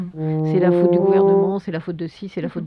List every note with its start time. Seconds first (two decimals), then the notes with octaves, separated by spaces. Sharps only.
0.15 D#3
0.57 F3
0.99 G3